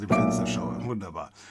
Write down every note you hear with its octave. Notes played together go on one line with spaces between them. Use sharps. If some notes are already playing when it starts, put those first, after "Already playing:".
B1 A#2 E5 D6 D7